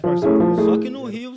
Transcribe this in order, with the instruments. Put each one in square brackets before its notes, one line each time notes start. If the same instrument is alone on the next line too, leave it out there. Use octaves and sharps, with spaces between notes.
[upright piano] F3
A3 C#4 E4 G#4
F3
A3 E4 G#4